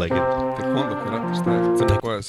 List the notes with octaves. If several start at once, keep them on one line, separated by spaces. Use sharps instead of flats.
C3 C4
D4
A#3
F3
A#2 F3
C3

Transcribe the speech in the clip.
legenda? Tekvondo, karate, šta je? Crni Tek, pojas?